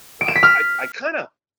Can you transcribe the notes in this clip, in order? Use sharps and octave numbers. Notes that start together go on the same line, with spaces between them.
D7
E7
B6
F6